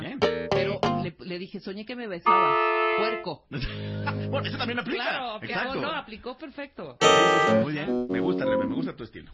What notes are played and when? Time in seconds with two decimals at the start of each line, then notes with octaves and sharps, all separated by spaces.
0.22 E2 A4 A#4 D5
0.51 D1 A#2 G3 C#5
0.83 G1 A#3 C4 F4
2.26 F4 A4 E5 A#5 D6 D#6
3.55 G#1
7.02 F#2 E3 G4 A4 A#4 D#5
7.47 F#2 A2 F3
7.87 B2
8.09 F#2
8.42 F#1 C5 B5
8.59 C4